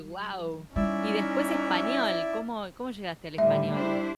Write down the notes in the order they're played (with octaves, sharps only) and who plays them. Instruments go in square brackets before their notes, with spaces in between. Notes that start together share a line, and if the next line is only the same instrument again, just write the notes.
[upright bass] G3 [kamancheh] C#4 D#4 [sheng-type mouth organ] E4 D5 E5
[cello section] A2 D3 [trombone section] G3 [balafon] E5
[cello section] D4 E4 C5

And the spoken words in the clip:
wow. Y después español, ¿cómo, cómo llegaste al español?